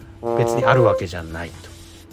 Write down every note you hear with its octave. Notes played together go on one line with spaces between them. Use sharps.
A#2
C5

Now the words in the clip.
別にあるわけじゃない